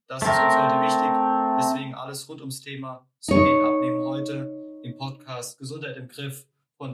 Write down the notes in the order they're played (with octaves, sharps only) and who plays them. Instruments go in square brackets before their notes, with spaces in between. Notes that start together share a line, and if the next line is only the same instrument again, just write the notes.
[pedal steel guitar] A3 C4 A#4
[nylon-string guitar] D#4 C#5